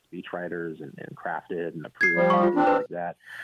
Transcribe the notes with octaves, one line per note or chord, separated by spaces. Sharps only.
G#6 C7
F3 G3
F5 C#6
F4
C4 D4
B4